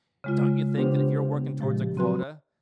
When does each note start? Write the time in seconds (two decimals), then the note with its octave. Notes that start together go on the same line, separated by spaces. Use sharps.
0.24 C#3 G#3 F4
0.78 C#3 B3 D4 G4 C5
1.61 A#2 F3 G#3 G4
1.97 F#3 C4 F#4 B4 C6